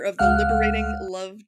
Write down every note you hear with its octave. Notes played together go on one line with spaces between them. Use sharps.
C#2 G#3 F5 F#5 F6 F#6